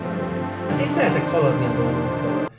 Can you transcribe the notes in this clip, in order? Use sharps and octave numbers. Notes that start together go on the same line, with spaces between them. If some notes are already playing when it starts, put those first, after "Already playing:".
Already playing: G2 F3 A3 C4
F2 C3 D#3 D4
C5